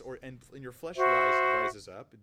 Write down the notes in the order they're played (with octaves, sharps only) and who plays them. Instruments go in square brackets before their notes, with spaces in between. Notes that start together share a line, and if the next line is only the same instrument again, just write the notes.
[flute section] F#4 C5 E5